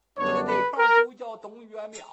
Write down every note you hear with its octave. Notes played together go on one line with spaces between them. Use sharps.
F#2 D3 G3 B3 D4 C#5
B4
A#4